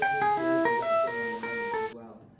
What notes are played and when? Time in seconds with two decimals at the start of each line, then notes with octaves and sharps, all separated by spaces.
0.02 G5
0.22 G#4
0.37 E4
0.65 A#4
0.82 E5
1.07 A#4
1.43 A#4
1.74 A4